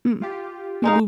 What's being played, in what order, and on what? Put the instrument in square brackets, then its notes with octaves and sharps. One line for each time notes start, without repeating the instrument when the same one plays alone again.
[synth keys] F4 G4
[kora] G#3 D#4 F5